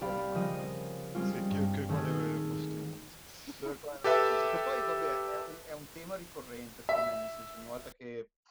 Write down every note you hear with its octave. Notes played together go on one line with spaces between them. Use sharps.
C2 G4 D5 F5 B5
C#3 F3 A#4 D#5 D#6 D#7
G3 G#3 C4 C#4 F4
G2
D#3 A3 G#4 A4
G4 A4 B4 E5
E5